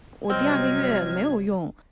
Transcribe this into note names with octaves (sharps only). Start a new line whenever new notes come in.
C3 F#3 G3 C4 D#5 F6 G#6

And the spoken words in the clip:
我第二个月没有用。